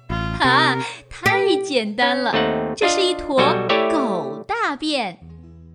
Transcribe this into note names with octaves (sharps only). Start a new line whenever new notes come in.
A1 F4
C3 A#4
G4
C#4
D#2 A3 C4 D#4 F#5
D4 F4 D#5 F5
B1 G3 F#4 A4 G5 G#5
A3 E4 G4 C#5 D5 E5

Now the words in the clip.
：“哈，太简单了，这是一坨狗大便。”